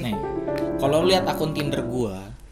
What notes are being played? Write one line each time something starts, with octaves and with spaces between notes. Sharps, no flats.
C#3 A4
G4
F3
E4
C#3 D4
E4
F3
E4
A#2 D4
G3 C#4
A#2 D4
G3
A2 D4
E4
F3 D4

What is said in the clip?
nih kalau lihat akun tinder gua